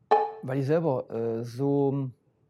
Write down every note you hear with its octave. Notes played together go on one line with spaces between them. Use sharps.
A4 G#5